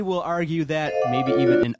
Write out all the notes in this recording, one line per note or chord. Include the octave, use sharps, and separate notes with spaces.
A4 C5 D#5 F5
F#5 D6
F4 A4 C#5
D4 F4 F#4 D5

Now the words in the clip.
will argue that maybe even an